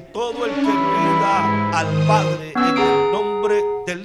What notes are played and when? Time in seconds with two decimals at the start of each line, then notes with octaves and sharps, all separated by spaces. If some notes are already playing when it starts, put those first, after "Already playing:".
0.24 C#4 D4
0.65 E3 G3 E4
1.24 G#2
1.75 D#3 C5 D#6
2.55 B3 C#4 C#6 E6
2.76 G#4 F#5 A#5 D#6 C7 D7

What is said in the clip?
todo el que pida al Padre en el nombre del